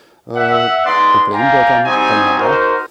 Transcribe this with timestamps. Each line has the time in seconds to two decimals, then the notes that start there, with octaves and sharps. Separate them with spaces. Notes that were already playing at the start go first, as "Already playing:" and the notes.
0.36 E5 F#5
0.86 G#3 B3 D#4 D5 C6
1.32 D5 F5 G5 G#5 A#5
1.85 G3 C4 D#4 F#4 G4 G#5
2.38 D#4 F#4 A#4 C5